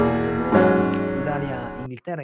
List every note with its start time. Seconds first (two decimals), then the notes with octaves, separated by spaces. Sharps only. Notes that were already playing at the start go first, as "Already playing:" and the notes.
Already playing: E2 B2 A#3 G#4
0.52 G#2 F#3 C#4